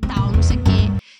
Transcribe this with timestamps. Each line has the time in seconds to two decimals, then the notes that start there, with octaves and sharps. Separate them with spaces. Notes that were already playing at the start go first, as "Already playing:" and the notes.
0.03 C4
0.16 A#1
0.34 E2
0.50 B3
0.66 F#2
0.78 G2